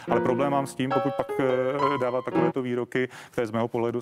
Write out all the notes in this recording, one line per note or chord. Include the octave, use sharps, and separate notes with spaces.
F3 A#3 B4
C#5 G5 E6
G#4
C5
B5 C6
E3 F#3